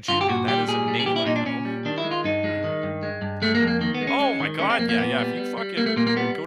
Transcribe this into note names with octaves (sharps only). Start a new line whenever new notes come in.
G2 F4
G4
A#2 F#4
G3 G4
A#2 G#4
G3
G#4
A#2 G4
E4
A#2 D#4
D4
A#2 C#4
G3
D#3 D4
E4
G#3
F4
G2 D#4
G#3
D#3
G2
G#3
G2
G#3 A3
A#3
F2
A#3
D#3 A#3
B3
G#3
C#4
G#3
D#3
G#3 C#4
C4
F2 A#3
A#3
A#2 B3
G3
G3
G3
G3 A#3
A3
A#2 A#3
A#3
G3 B3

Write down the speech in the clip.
Jr. That is a name I know. Hmm. Oh my god, yeah, yeah. If you fucking go